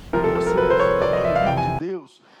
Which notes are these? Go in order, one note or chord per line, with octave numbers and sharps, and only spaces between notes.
C2 C3 F3 A#4
A4
A4
A#4
B4
C5
C#5
D5
D#5
E5
F5
F2 C3 E3 G5
G#5